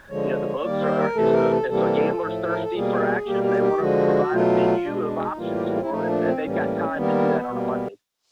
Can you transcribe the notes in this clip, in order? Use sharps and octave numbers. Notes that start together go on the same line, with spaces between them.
D3 F3 G#3 C#5
D#3 G3 A#3 D5
C5
A#4
C3 E3 A3 A4
A#4
A4
C3 E3 G3 A#3 A4
A2 F3 A3
A#4
A4
B2 G3 A#3 G#4
B2 G3 A#3 G4
G4
G4
D3 F3 G#3 F#4
B2 F#3 A3 F4
B2 G#3 D4
D4
D#4
A2 E3 G3 A#3 F4
G4
F#4
F4
E4
A#2 F3 A3 D#4
D4
C4
A2 E3 G3 A#3 C#4
D#3 G3 A#3 B3
B2 G3 A#3